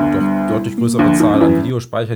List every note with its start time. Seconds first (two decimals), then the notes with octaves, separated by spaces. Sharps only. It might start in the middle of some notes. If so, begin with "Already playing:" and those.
Already playing: D2 D3 B3
0.21 G3
0.49 E4
0.78 A#3
0.99 D2 D3
1.06 F3
1.20 D#2 D#3
1.34 C#4
1.41 E2 E3